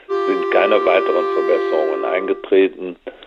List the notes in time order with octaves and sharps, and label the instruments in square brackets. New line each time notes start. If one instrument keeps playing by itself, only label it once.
[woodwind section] F4 G4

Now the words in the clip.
sind keine weiteren Verbesserungen eingetreten,